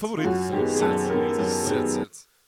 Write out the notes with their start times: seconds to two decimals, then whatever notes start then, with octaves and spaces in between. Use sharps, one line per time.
0.18 F4
0.24 F#2 F#4
0.52 D#3 G#3 B3 G4
0.71 G#4
0.81 F#2 A4
1.09 D#3 G#3 B3 A#4
1.38 F#2
1.67 D#3 G#3 B3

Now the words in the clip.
favorito, seja contra o Real Madrid, ou seja certo, certo.